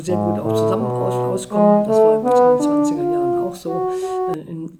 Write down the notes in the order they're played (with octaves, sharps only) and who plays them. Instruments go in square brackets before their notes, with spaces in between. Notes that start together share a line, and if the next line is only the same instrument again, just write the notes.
[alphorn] G#2
A2
B2
G#3
A3
B3
D4
F4
F#4
F#4